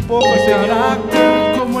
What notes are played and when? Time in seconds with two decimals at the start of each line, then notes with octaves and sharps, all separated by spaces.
0.21 A2 G#3 A#3 C5 G#5 A#6
1.10 D#4 B4